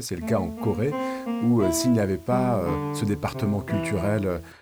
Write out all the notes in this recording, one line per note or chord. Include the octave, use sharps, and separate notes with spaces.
A3
A#3
C4
A#3
E4
G3
D3
C3
E3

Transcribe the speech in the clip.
C'est le cas en Corée, où euh, s'il n'y avait pas euh, ce département culturel